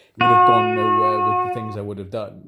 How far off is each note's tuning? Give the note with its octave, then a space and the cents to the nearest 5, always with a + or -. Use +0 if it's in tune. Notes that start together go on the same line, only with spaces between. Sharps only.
F#4 -35